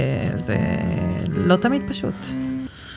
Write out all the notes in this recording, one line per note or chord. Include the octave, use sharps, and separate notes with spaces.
B2
F3 A3
D#3
G3 G#4
G3
C3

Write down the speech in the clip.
זה לא תמיד פשוט.